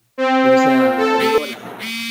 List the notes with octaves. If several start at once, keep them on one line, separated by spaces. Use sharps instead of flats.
C4
A4